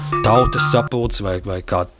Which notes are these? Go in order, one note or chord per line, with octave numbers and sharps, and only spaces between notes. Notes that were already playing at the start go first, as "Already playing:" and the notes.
Already playing: D3
F4 D6
D#6
D3 F6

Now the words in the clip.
tautas sapulcs vai, vai kā